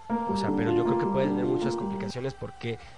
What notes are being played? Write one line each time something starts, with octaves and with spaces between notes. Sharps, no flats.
A#3
G3
D3
F4
A#3
G3
D3
F4
A#3
G3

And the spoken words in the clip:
O sea, pero yo creo que puede tener muchas complicaciones porque